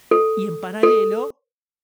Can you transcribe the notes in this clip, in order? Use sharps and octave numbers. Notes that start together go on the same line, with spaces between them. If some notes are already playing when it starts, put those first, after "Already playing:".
A4
A4